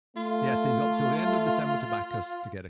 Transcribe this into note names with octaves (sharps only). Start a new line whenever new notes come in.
A3 F4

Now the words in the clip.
Yeah, so you've got till the end of December to back us to get a